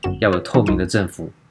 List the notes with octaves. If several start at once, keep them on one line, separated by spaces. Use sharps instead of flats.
G1 F#2 F#4 E7
F4 B4 C#5
E3 D#4 F#4
C2 D#4 F4 C6 C#6 D#7